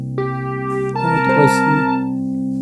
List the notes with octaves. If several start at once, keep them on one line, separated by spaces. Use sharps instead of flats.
G4
A#4 A5